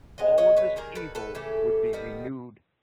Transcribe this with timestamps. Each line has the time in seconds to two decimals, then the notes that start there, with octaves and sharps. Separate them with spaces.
0.18 B2 G#3 B3 D#5
0.38 C#5 D#5
0.57 B4 C#5
0.76 D#3 G3 A#3 G#4 A#4
0.95 A4 B4
1.15 A4 B4
1.35 C#3 E3 A3 G4 A4
1.93 D#3 G3 B3